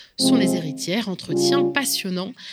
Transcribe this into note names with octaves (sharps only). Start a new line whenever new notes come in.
C3 F3 G#3 C4
C#3 G3 C#4 F4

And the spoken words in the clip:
sont les héritières. Entretien passionnant